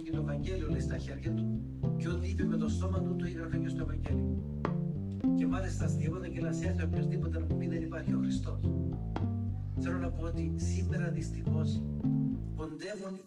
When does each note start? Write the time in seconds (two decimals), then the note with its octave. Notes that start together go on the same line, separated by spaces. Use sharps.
0.13 D2 D3
0.41 E1
0.69 D2 C3 E3
0.98 C2
1.26 A#2 A3
1.55 C2
1.83 C3 E3 A#3
2.11 E2
2.39 E3 A3 D4
2.67 F2
2.96 C3 F3
3.25 C2
3.53 C3 E3
3.82 E1
4.09 E2 C3 G3
4.38 D2
4.67 D3 F3
4.95 G2
5.24 F3 C4
5.52 G1
5.80 G2 D3 F3
6.08 C2
6.36 C3
6.41 E3
6.64 F2
6.93 D3 F3
7.22 E2
7.50 C3 F3
7.79 C2
8.07 C3 G3 C4
8.35 G1
8.63 F2 C3 E3
8.92 A1
9.19 G2 E3 A#3
9.48 G1
9.77 F2 C3
10.04 E1
10.34 E2 E3
10.62 F2
10.89 D3 F3
11.18 A1
11.46 G2 D3 A3
11.75 D2
12.03 D3 A3 C4
12.31 A1